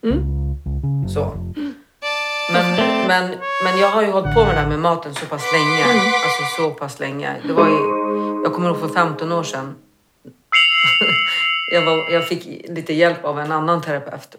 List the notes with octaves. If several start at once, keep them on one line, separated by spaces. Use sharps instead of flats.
C#2
C#2
C#3
F#1
F1
D5 A5
A3 C4
C#5
A1 D3 F#5
B4 F#5 C6 D6 B6
G#3 D#4 C5 C#6 D#7
E6 C7 C#7 F7 F#7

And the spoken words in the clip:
Mm. Så. Men, men, men jag har ju hållit på med det här med maten så pass länge. Mm. Alltså så pass länge. Det var ju, jag kommer ihåg för 15 år sedan. jag, var, jag fick lite hjälp av en annan terapeut.